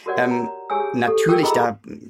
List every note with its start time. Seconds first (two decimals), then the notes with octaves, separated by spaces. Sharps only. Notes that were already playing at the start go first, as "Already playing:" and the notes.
0.06 F#4 G4 A#4 C#5 D5 F#5
0.31 A#5
0.70 G4 G#4 C#5 G#5 E6
1.06 G4 A4
1.28 E4 G4 A#4 G5 D6 E6
1.43 F4 G#4 D#5 A#5 B5 E6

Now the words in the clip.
Ähm, natürlich, da